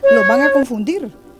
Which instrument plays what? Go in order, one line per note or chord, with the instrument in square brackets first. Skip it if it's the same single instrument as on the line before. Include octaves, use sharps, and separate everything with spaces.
[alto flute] C#5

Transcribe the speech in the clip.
los van a confundir.